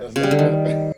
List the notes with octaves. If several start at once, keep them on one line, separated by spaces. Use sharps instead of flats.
C#3
G3
D3
D#3